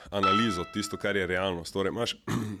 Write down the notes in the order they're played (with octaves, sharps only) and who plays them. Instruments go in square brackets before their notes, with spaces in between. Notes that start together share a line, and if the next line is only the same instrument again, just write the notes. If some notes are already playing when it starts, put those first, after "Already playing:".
[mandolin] E5 E6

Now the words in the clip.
analizo, tisto, kar je realnost. Torej, imaš